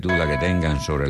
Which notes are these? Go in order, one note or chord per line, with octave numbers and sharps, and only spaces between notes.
E5 B5 G#6 C#7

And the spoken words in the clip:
duda que tengan sobre